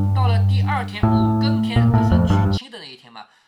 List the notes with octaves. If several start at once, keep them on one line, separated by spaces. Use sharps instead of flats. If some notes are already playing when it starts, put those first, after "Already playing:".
Already playing: G2
A2
A#2
A2
F2
G2